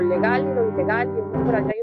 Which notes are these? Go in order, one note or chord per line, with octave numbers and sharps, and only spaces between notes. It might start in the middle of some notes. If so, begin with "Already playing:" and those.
Already playing: G2 D#3 G3
G2 D#3 G3
G2 D#3 G3
E1 D2 D3 G3 C4